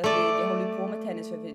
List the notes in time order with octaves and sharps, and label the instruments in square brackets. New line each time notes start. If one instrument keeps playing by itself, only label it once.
[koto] A3 D5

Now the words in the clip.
att vi, vi håller ju på med tennis för att vi